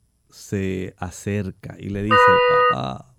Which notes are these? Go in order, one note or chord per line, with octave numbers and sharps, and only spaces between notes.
B4 D#6 A#6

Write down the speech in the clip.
se acerca y le dice, papá,